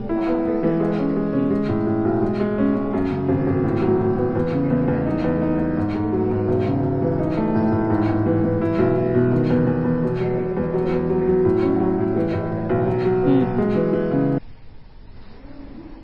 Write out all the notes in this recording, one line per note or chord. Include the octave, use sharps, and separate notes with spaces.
E4
B3
B3
E3
G#3
C#4
G#3
C#4
G#3
A2
A2
B1
G#3
G#3
C#4
C#4
F#2
C#3
G#1
G#1
A2
F#3
A2
B3
E2
C#3
E2
E2
D#4
E2
D#4
D#4
G#2
G#2
F#3
G#2
E1
C#3
E1
E3
D#4
A3
A2
A2
G#2
G#2
E3
E3
E4
B1
E4
B2
D#3
E2
E2
E2
B2
F#3
B2
E2
F#3
E2
F#3
F#3
A2
C#4
F#3
A2
E3
A2
A2
B1
F#3
F#3
B3
F#3
G#3
E3
E3
C#3